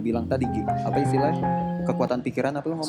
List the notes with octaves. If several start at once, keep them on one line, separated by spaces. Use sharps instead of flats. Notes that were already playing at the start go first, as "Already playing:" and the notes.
Already playing: D#3
F2
C3
G5
G#3
C3 F5
C3
G5
C3
G#5
F3
F3 G#5
F3
F3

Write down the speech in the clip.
bilang tadi Gi. Apa istilahnya? Kekuatan pikiran apa lu ngomong?